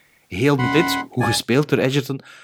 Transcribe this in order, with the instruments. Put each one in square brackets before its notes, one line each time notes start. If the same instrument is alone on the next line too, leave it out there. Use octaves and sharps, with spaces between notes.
[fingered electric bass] D#1 C#4 [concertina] F#5 B5 C6
[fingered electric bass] D1 G1 [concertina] D5 G#5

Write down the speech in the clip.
Heel tijd, hoe gespeeld door Edgerton.